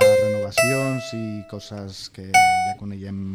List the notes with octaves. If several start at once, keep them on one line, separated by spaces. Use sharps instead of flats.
C5
E5
F#5